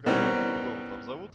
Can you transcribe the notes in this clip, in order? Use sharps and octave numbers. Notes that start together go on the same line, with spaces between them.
B2 D#3 E3 G3 C4 C#4